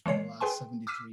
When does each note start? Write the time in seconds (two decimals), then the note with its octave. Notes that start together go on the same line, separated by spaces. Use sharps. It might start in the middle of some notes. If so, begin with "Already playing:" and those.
0.06 E3 G#3 C#5 C7
0.40 G#4 B4 G5 G#5 C6
0.87 D6 E6 F6 B6 D#7